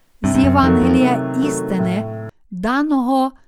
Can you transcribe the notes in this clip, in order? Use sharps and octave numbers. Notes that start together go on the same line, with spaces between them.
G2 C3
G2
F#2
F2 D#3 F#3 A3
F2
C3
D#3 F#3 A3
A2